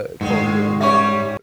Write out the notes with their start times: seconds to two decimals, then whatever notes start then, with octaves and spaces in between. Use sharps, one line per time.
0.21 G#2 D3 D#3 G#3
0.81 G3 C#4 G4 C#5 E5 C#6 D6